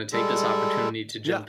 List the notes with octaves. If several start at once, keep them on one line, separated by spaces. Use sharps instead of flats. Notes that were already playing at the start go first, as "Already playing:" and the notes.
G3 G#3 A4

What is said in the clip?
to take this opportunity to jump